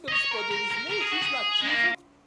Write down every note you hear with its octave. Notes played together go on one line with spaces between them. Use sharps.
D#5
C#5
A#4
A#4
A#4
A#4
G#4
F#4
G#4
G#3
A#3